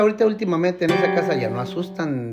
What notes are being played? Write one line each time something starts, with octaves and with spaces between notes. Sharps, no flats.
F#3 G3 G5 D6